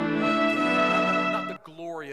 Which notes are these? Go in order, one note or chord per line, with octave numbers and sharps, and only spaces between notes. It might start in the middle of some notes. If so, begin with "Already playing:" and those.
Already playing: E3 A3 D4
E5
D3 F#3 B3 D4 E5